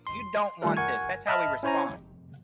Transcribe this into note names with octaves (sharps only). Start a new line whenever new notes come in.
C6
D#3 G3 A3 F4 A4 A#4
A#4 F#5 G#5 C#6 G#6
D#5 E5 A5 B5 F6
C#4 E4 C5 C#5 G#5 A#5